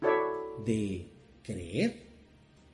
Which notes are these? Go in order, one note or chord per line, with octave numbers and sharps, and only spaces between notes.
E4 F#4 A4 C#5 D5 E5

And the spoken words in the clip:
de creer